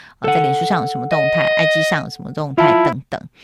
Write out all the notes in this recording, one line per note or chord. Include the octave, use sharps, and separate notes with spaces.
A4 F#5
D#5
E4 F4 A5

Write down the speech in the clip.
呃，在脸书上有什么动态，IG 上有什么动态等等。